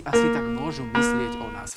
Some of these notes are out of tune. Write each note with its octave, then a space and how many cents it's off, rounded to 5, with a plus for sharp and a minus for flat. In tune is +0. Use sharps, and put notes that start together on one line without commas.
A#3 +0
A#3 +35